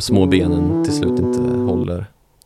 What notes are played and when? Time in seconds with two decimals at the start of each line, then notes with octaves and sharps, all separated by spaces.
0.09 B2
0.18 C#3
0.39 E3
0.44 D3
0.70 E3
0.88 D3
1.04 B2
1.21 B2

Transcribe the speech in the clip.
små benen till slut inte håller.